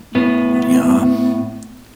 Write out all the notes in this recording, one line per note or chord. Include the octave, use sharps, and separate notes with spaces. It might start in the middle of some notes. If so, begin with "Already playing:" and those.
A2 B3